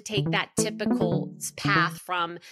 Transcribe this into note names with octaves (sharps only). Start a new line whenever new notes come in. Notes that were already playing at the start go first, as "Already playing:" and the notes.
D3
E3
E3 A3
A3
F#3 B3
E3 A3
D3 F#3
D3
E3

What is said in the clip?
take that typical path from,